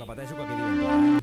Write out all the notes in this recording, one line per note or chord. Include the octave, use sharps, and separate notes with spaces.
D4
C4